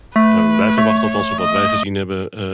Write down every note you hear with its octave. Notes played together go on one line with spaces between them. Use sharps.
A3 B4
A3 C#5
D#5